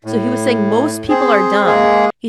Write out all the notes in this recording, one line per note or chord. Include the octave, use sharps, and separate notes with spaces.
A2
C4 G#4
G#3 A#3 G#4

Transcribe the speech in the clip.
So he was saying most people are dumb. He